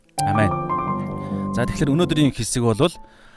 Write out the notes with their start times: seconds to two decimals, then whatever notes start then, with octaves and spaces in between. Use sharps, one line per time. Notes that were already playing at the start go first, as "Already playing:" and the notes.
0.18 D3 G5
0.35 D6
0.41 F3
0.51 D6
0.63 D3
0.69 C6
0.78 D6
0.86 G1 C6
1.08 G2
1.31 G2
1.55 F1
1.78 C3
2.00 E2